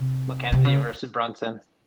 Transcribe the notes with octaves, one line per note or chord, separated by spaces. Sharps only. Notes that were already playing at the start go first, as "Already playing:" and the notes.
Already playing: C3
C3
C#3